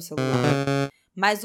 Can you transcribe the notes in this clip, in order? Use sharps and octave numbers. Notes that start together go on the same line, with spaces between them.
C3
B2
D3
C#3
C#3